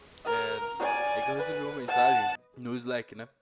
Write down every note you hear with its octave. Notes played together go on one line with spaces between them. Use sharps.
A#4
D5 G#5
B4
F#5 A5